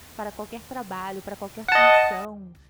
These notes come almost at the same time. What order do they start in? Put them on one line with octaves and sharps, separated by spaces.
F#5 A5 D#5